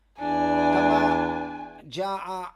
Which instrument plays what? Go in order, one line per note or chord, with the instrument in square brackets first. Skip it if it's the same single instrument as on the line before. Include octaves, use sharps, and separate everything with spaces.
[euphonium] E2 [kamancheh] D4 [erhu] G#5